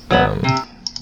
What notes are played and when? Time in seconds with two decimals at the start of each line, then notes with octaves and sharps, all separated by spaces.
0.11 F#3 B3
0.44 C3